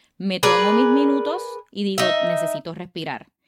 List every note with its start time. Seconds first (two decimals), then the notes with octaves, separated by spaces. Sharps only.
0.43 G#4 A#4 B4 D5
1.98 D#4 E5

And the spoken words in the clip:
me tomo mis minutos y digo, necesito respirar.